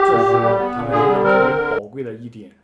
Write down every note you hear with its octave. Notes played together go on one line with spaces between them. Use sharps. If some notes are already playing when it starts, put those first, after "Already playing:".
Already playing: G4
A#2
A#2
G3
B3
A#2
D3 G#4
G3
C4 A#4
D3
D3